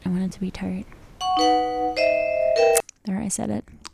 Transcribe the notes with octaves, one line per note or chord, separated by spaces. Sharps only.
F#5 C#6
D#4 B4 F#5
C5 D#5 E5
A#4 B4 E5 G5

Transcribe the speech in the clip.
I want it to be tart. There, I said it.